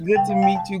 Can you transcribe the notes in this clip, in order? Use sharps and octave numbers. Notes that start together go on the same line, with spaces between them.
C3 G3 G5
F5
G5
A5